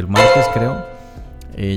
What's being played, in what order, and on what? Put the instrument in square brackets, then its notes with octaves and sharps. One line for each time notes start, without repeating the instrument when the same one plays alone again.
[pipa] A4 B4 C5 F5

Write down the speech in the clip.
el martes, creo. eh,